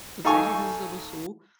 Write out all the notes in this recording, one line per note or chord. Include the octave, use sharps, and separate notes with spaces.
D#4 A4 F5 G#5 C#6